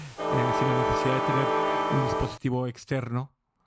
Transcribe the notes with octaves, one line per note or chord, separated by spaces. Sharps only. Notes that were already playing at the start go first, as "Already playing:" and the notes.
E3 A3 D4 D#4 G4 A4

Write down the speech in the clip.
eh, sin la necesidad de tener un dispositivo externo